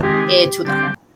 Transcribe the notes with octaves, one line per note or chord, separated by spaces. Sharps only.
D#3 G#3 C4 G4
D3 G3 C4 G4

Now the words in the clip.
eh, chuta,